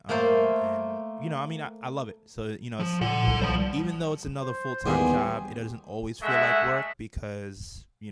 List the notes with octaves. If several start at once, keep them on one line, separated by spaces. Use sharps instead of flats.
A3 A#3 A4 C5
F3
A#2 A4 F#5
C2
F3 G3 C5
C5
D#2 E3 G3 B3 G4 G#4
G#3 A3 E5 F#5